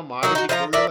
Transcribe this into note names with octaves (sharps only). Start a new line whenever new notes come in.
F#3 A#3 D#4 F#4
D#4 F#4
F3 F4 D#5 A#5
A#4 D5 E5